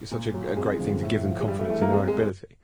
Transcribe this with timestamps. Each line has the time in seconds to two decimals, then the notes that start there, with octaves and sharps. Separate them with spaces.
0.11 A#2
0.34 F#3
0.57 F2 G#3
0.80 D3 F3
1.03 A2
1.25 F3
1.40 G#3
1.48 G2 G3
1.59 A3
1.70 E3 A3
1.81 A#3
1.92 F2 G#3
2.08 G#3